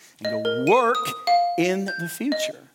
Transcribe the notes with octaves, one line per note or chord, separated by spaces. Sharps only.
D#5
A#4
D#7
D#6
F5
G6
D#5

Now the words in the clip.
and go work in the future,